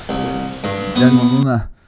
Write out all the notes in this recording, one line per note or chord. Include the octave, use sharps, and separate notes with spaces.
C2
G2
B3